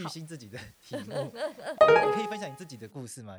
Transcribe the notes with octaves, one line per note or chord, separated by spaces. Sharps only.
D#5
A#4
G#5
G#4